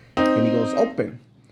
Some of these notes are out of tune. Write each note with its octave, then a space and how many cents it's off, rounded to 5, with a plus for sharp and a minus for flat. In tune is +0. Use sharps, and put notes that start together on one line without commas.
C4 +0 D#4 +0